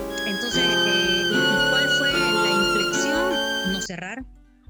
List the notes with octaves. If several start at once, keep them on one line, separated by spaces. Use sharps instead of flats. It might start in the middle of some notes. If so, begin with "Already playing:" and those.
Already playing: G#3 C#4 E4 G4
G#6
C3 F3 G#3 G6
D3 F#3 A3 C4 F#6
F3 A3 D4 F4 F6
A3 C#4 F#4 F#6
G6